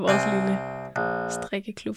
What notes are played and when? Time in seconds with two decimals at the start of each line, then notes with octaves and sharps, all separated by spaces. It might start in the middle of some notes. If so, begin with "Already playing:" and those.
0.08 C2 C4 G#5
0.96 A#1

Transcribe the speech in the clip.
vores lille strikkeklub